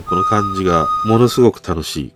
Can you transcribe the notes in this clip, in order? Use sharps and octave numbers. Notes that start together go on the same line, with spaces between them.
D#6
D#6
E6